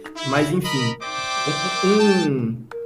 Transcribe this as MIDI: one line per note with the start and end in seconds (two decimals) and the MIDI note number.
0.16 0.48 64
0.64 0.91 70
0.64 0.91 75
0.64 0.91 83
1.01 1.97 60
1.01 1.97 72
1.01 1.97 74
1.01 1.97 76
1.01 1.97 79
1.01 1.97 86
1.98 2.24 79
1.98 2.24 81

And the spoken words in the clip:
Mas, enfim, um, um,